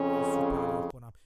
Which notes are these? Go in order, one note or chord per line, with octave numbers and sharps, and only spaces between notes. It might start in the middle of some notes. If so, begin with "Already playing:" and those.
Already playing: F2 C#3 C#4